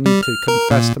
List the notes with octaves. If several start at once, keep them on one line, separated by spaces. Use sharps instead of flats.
G3
F6
A#4
A#2